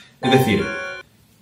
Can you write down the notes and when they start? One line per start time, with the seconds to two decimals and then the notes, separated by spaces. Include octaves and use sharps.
0.23 C4 F#4 B4 C5 G5 A#5 A6 G7
0.59 C#5 F6 F#6 D7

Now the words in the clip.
Es decir,